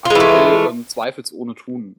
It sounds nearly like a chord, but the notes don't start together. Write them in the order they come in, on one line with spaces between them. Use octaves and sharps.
F4 G#3 E3 A3